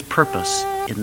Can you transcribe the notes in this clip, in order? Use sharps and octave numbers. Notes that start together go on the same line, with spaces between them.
G4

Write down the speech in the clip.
purpose in